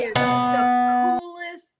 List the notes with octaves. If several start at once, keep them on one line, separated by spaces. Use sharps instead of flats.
B3